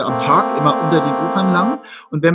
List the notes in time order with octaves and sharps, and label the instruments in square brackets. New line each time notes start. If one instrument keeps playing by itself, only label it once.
[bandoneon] A3 A#3 C4